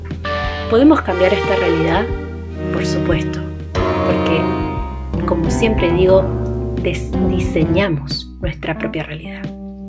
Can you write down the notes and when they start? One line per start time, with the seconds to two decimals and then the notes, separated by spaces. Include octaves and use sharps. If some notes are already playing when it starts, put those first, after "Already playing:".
0.25 G2 D3 D5
1.07 G4 A#4
2.54 D#3 F#3 D#4
3.75 F#2 C3 F#3 G#3 D#4 F4
5.13 G2 E3 F3
5.46 E1 C#2 C3 B3
5.89 D#2
6.09 D2 A#2
7.13 A1 F#2 F#3 C4
7.60 F2 G#2 E3 F3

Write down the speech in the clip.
¿Podemos cambiar esta realidad? Por supuesto, porque, como siempre digo, diseñamos nuestra propia realidad.